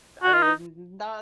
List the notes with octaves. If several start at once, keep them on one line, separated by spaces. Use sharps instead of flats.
F#4
F4
D#4